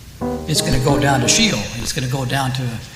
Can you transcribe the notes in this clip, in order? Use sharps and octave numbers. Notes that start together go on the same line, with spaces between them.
D#2 B3
D#3 G#3
D#2 D4
D#3 G#3